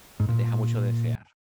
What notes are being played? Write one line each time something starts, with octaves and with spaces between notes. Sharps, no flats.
G#2
A#2